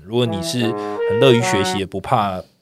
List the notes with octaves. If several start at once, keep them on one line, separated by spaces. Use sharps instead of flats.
E3
G#2
A#4
F#3